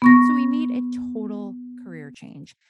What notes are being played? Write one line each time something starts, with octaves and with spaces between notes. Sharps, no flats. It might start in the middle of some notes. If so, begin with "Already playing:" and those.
B3 C#6 A#6